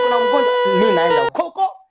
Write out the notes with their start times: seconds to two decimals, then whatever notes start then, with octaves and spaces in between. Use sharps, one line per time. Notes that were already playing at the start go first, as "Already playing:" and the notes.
Already playing: B4
1.10 A#4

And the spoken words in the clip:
kuna mgonjwa. Mi naenda ukoko